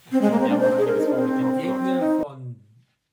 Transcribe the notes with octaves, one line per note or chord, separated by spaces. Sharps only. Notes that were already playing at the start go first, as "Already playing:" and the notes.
C4
G#3
A#3
C4
D4
C5
G#4
A#4
D#4
D4
C4
C4
D#4